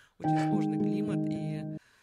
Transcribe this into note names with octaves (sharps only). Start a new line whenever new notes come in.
D#3 G5
G#3
G#3
D#3
D#3